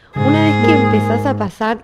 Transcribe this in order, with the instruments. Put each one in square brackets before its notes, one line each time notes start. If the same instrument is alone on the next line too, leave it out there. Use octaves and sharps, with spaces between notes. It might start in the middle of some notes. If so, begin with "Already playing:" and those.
[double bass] G#2 [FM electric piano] C#3 [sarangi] G#4
[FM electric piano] A#3 A#4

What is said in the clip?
Una vez que empezás a pasar,